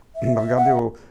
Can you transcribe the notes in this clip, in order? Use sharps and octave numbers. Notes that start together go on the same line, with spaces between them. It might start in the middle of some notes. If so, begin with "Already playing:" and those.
E5
E5
F#5